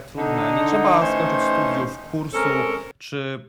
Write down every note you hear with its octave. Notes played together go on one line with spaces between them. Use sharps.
D3 D#4
A2 E3 C#4 D#4 C5
G#3 C4 C#4 A4 A#4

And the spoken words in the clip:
trudne. Nie trzeba skończyć studiów, kursu czy